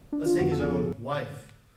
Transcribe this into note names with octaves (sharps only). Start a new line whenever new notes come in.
D4
F4
F2 D3 F3 B3 F#4
A4
G#4
A4